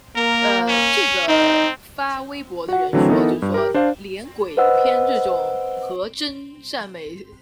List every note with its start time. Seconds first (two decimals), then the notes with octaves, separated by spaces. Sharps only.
0.16 A#3 A#4
0.68 C#4
1.28 C4 D#4
2.69 F#4 F#5
2.93 D3 E3 F#3 A3 C4 D4
3.09 E3 B3 D#4 A4 A#4
3.42 G2
3.54 G4 A#4
3.74 D4 C5 D5 F5
4.57 B4 C5 D#5 F#5 E6